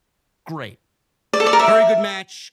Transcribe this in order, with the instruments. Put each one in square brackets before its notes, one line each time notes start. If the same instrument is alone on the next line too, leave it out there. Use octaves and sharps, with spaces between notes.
[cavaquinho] D5
A4
D5
A#4
E5